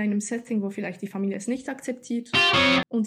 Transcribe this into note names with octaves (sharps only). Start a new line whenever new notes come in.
F4 G4
F3 C4 C#5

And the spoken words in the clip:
einem Setting, wo vielleicht die Familie es nicht akzeptiert und